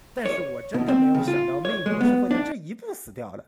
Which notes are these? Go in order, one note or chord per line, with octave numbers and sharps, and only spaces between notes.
C#5
B2
C4
C#3
F4
C#5
G#3
B3
D4